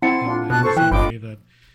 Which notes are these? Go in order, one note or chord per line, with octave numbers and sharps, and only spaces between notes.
C4 E4 F#5 A5 C6 C#7
D4 F4
B2 A5 F#6
A4 C5 C#6
E3 G5 F#6
G1 D4 F4 D#5 G5 B5 D6